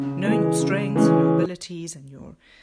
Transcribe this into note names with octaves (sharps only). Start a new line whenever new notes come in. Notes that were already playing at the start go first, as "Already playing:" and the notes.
Already playing: C#3
E3 G#3
C#3
E3 G#3 C#4